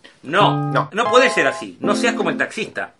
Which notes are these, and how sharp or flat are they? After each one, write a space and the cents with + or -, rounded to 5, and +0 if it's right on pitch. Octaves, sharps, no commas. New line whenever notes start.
D3 -15 G5 +30 D#6 +0
E5 +0 G#5 +0 C6 +0
A3 +0 C4 +0 F4 -25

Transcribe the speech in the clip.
No, No. no puede ser así. No seas como el taxista.